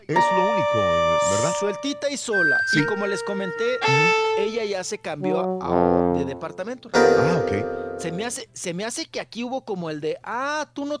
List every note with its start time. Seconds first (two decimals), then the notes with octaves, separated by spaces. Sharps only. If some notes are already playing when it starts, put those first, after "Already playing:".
0.16 D5 A#5
2.33 G6
2.78 A#4
3.82 A4
5.21 F#3
5.63 F2
6.94 F2 D#3 B3 G4 A#4 D5